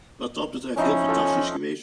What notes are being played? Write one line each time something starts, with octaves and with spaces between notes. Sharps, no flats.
F3 C#4 D#4 E4
F4 A4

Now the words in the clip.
wat dat betreft heel fantastisch geweest.